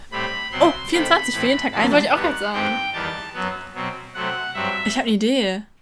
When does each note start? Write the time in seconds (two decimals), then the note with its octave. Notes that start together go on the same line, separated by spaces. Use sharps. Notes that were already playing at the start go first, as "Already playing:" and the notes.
0.11 A2 G3 C4 B5
0.52 B2 F#3 C4 C6
0.92 C3 D#3 A3 C4 B5
1.32 A2 E3 A3 C4
1.72 E2 C3 F#3 A5
2.13 D#2 D#3 G3 B3 F#5
2.53 G2 D#3 G3 C4 G5
2.93 E2 D#3 G3 A5
3.34 F#2 F#3 B3
3.74 B2 F#3 C4
4.14 C3 F#3 A3 C4 F#5
4.54 G2 F#3 C4 E5